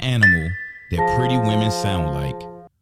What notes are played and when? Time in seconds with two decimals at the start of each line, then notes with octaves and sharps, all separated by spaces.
0.23 A6 B6
0.97 F3 G#4 A5 A#6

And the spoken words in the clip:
animal that pretty women sound like